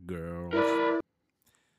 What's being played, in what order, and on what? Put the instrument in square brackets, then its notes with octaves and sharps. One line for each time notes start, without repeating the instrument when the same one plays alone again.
[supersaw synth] E4 D5 [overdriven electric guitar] A#4 B4